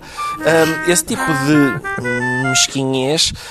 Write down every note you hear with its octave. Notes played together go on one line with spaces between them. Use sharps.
D6
D#4
C4
F4
G4
B4
A5
F5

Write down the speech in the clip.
Um, esse tipo de mesquinhez